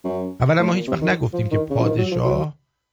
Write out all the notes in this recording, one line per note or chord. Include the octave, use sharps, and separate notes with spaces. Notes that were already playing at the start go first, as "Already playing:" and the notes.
F#2
A2
A#2
C3
D#3
F3
D#3
C#3
F3
D#3
F#3
F3
F#3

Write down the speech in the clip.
اولا ما هیچ وقت نگفتیم که پادشاه